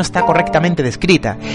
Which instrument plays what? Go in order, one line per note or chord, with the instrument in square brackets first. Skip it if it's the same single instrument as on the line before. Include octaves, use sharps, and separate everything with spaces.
[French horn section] G3 [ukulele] A#4 F5 A#5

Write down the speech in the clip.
está correctamente descrita